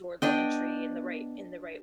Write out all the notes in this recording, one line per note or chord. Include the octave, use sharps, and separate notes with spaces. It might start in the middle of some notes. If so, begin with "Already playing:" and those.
B3 D4 D#5 G5